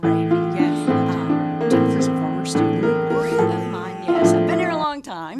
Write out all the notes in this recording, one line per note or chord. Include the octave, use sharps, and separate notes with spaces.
A2 E3
F4
D4
A2 E3 C4
D4
A#3
A2 E3 C4
C4
A2 E3 D4
A#4
A#4
A#4
A2 F3 A4
F4
E4
A2 F3 D4
E4